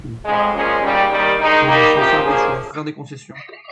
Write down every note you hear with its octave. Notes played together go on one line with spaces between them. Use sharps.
F2 C#3 G#3
A#2 F3 G#3 C#4 G#4
D#2 C#3 G3
D#2 D#3 G3
D#3 G#3 D#4 G#4
D#3 G3 A#3 D#4
C3 F3 A#3 C#4 G4
F3 A#3 C#4 G#4